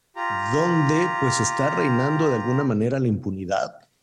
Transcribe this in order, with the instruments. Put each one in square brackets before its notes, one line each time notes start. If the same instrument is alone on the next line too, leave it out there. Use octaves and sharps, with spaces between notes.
[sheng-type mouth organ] F4 G4 A#5